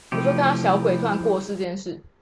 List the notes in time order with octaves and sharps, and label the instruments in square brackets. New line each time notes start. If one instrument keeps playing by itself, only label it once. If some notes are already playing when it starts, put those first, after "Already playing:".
[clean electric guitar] C3 A3 [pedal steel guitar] E3 F3 G4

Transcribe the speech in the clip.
我说看到小鬼突然过世这件事，